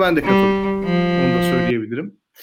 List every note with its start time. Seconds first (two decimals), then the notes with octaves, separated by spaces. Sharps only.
0.24 G3
0.84 F3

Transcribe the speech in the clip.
ben de katıldım. Onu da söyleyebilirim.